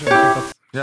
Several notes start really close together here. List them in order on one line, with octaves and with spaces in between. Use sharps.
C#5 G4 E4